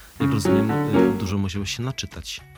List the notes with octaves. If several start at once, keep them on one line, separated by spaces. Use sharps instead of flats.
C#3
F#3 C#4
D3
F#3 A#3 C#4